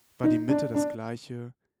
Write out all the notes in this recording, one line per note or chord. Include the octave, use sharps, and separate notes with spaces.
D#4
D4
D4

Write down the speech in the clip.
war die Mitte das gleiche,